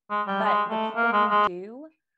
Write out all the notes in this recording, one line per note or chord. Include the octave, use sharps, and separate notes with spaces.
G#3
G3
G#3
A3
A#3
G#3
G#3